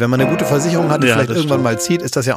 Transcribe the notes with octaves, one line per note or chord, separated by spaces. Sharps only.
G#1 C#2 A2 A#3 C5 D#7
C#3 G3 B3 E4 F4 C#5
E6
F4 C5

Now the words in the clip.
Wenn man eine gute Versicherung hat, die Ja, vielleicht irgendwann mal zieht, ist das ja